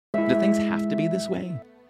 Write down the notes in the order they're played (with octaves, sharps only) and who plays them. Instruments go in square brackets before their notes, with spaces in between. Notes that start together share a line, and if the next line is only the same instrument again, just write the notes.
[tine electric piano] G#3 E4 [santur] E5